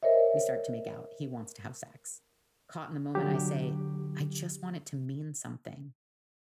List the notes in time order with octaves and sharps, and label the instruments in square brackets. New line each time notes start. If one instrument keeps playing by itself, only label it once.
[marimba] A#4 C5 C#5 D#5 E5
[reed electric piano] D3 F#3 G4